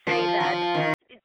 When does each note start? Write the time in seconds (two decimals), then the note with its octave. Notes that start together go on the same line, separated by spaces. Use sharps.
0.07 F3
0.40 F3
0.74 D#3